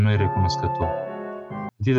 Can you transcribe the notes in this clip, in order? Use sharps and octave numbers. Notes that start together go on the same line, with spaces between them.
C#3 F3 A5
C#5 E5 F#5
G#3 F#4
G#1 G4 C6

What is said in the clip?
noi recunoscători? Întâi